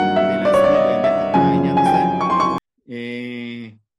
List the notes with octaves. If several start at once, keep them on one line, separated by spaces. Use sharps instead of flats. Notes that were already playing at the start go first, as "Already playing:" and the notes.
Already playing: G2 D#3 F#3 A#3 F#5
E5
D5
C#5
D5
D#5
E5
F#2 C#3 F3 G#5
G#5
G5
G#5
C#6
C6
C#6